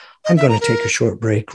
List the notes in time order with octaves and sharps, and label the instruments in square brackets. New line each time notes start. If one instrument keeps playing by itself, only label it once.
[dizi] D#5
E5
A#5
A#4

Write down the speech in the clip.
I'm going to take a short break